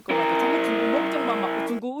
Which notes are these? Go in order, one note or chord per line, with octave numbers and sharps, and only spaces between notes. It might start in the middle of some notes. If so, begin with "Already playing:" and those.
E4 A#4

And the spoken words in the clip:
것 같아요? 자꾸 중국 목적만 중국